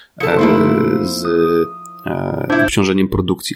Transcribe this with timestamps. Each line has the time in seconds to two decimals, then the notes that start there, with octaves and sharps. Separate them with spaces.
0.20 F3 A4 C#7
0.39 F3 A3 A#3 D#4 E4 C5
1.25 D#6
2.50 A#2 D4 E4 C5 G6